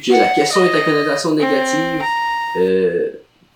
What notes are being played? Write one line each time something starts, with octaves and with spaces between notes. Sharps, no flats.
F#5
D#5
C4
A#5